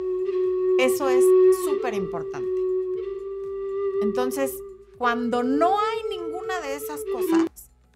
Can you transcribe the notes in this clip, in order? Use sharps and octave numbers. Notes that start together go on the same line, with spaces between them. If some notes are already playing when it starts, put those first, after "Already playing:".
Already playing: F#4
G4
F#4
F#4
G4
A4
G4
F#4
A4
G4
A4
G4
F#4
E4